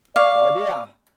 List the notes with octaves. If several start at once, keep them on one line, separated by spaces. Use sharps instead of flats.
D5 F5 C#6 D6